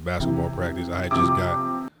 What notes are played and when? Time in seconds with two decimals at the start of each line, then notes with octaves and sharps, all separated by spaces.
0.20 C3 E3
1.11 C3 F3 D6